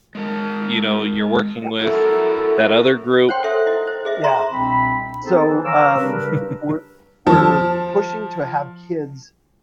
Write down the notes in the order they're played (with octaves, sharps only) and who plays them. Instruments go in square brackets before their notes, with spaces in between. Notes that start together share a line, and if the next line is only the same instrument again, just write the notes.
[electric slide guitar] G#3 A#4 A5
[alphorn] E4 [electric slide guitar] F#4 A#4 E5 [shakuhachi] A4
[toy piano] C5 C#5 F#5 G5 C6
A4 C5 E5
E4 D#5
C5
G#4 D#5 E5
E5 A#5 C6
[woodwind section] C2 B2 C4 D4 B5
B3 C4 D#4 G#4 A4 C5
E3
C5 C#5 F5 A#5 D6 E6
C#3 G3 D4 G4 A#4 B4
[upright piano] F3 A5